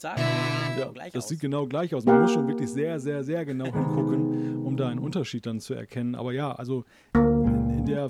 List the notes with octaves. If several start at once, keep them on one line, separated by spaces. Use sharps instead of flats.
B2 D3 E4 E5
A#3 G4 A#4 F5 F#5
C3 D#3 G#3 B3
D2 A#3
C#2 A#2 G#3
G#3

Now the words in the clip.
sagen, das sieht doch genau ja, gleich das aus. sieht genau gleich aus. Man muss schon wirklich sehr, sehr, sehr genau hingucken, um da einen Unterschied dann zu erkennen. Aber ja, also in, in der